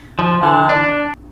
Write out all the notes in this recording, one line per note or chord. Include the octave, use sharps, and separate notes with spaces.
F3
D3
D4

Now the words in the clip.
Um,